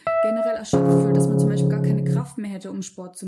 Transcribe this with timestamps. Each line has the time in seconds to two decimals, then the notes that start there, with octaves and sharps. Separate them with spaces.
0.07 E5
0.73 C#3 F3